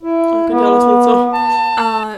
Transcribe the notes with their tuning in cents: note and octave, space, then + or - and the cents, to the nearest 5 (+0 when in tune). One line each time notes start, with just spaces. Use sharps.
E4 +15
B3 -25
A5 +25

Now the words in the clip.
A jako dělala jsi něco a,